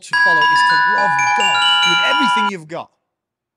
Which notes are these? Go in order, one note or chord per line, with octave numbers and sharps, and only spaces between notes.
B5 G#6
B5
A6
F#6
G#5
D7
G#5
F7
F6
F#7
F6 D7
B5